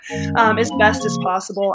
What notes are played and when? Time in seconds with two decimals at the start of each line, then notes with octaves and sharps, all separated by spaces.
0.11 F#2 D#3 G#3 C#4
0.41 G#2 F#3 A#3 C#6
0.70 F2 F3 A#3 C#4 B5
1.00 C#3 F3 A#3 C#6